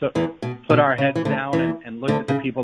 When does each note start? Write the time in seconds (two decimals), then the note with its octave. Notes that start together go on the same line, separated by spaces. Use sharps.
0.15 E2 E3
0.42 B2
0.70 B2
0.98 C#3
1.16 E3
1.25 D2 D3
1.53 E2 E3
2.08 D2 D3
2.28 C#3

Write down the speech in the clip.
to, put our heads down and, and looked at the people